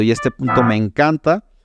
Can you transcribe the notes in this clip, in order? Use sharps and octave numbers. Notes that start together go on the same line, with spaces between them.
D5
A2 F3 B3 E5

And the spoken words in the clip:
Y este punto me encanta.